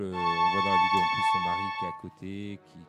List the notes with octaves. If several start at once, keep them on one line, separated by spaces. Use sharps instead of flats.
A5 C#6